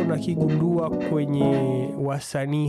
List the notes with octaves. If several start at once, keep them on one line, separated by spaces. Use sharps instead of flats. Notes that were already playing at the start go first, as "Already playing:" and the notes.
Already playing: A2 E3 G#3 C4
D#3 F#3 A#3
F#3 B3 D4
E3 G#3 C#4 E4